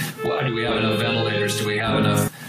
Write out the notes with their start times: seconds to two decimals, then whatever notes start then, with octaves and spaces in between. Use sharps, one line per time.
0.16 A4
0.68 A2 D#3 G#4 C5
1.86 A1 G#2 D#3 C4 C#5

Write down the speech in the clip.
Well, do we have enough ventilators? Do we have enough